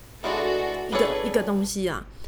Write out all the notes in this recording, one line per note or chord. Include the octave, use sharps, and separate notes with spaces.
E3 G#3 D4 F#4 A4
B3 D4 G#4 A4 B4 C#5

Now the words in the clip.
一个 一个东西啊。